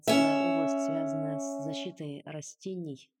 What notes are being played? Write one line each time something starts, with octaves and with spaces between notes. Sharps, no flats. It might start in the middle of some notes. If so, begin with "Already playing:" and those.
C#4 E5